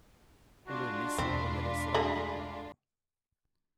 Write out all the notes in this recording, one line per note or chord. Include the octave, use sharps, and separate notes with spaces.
G#3 D4 F4 F#4
E2 B2 C4 B5
A3 F#4 G#4